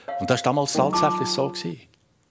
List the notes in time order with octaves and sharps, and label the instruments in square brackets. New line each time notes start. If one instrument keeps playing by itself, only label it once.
[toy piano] C#5 F5
[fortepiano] D#3 F#3
[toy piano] F4 A5 D6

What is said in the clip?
Und das war damals tatsächlich so.